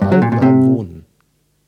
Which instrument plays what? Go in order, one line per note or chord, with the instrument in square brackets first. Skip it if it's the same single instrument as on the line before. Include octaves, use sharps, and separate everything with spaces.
[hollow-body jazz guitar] G2
F#3
A#2
A#2
C3